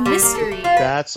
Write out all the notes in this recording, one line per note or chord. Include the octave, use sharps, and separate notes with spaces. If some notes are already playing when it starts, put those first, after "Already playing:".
G3
A#3
A4
A3
F4
B4